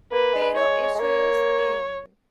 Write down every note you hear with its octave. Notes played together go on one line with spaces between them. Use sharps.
A#3 B4
G#3
C#5
G#3
A#3 C#5